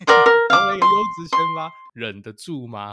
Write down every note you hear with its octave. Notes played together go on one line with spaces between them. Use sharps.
A#4 D5 F#5 C6
A#4
F5 D6
C6
C6